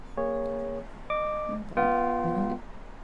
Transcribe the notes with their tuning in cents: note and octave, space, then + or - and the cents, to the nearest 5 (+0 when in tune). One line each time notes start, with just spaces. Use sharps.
A#3 +0 G#4 -30 C#5 +0
D#5 -30 D6 +0
B3 -15 F4 +0 G5 -40